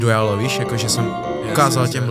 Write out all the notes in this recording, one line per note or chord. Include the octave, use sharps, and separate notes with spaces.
A3
G3
D2
B1
F4
D2
E3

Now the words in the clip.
dojalo, víš, jako že jsem Yes, ukázal yes, těm yes.